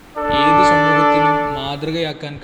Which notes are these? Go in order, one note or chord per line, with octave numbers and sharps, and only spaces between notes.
D4 A4 D5